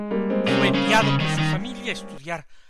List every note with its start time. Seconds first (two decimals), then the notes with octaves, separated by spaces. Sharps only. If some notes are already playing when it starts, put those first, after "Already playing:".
Already playing: G#3
0.11 G3 A#3
0.30 G#3 C4
0.48 C3 A#3 C#4
0.75 C#3
1.02 C#3
1.20 D#3
1.38 D#3